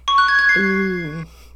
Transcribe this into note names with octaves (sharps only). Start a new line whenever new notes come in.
C#6
F#6
G#6
G#6
C7